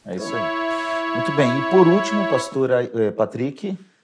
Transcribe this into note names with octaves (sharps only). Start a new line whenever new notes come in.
E4 C#5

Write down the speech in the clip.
É isso aí. Muito bem. E por último, pastor eh, Patrick